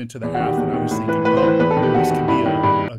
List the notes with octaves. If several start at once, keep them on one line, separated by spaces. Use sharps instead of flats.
E2
F#4
D#3 G4
E2
D#3
A2
E3 B4
A2 B4
C5
E3
B4
E2 B4
A4
D#3
G4
E2 F#4
D#3
G2 E4
D#3
G2